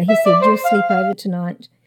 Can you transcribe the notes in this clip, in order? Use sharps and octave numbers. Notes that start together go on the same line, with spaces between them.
E5
D5
C5
F5
F5